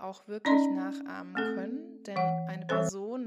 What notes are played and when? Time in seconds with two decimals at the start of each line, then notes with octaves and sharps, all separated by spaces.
0.45 C#4 D#4 D5 D#5 C6
1.35 A3 C4 A4
2.16 E3 F#5
2.69 E3 G3 C4 A4 C5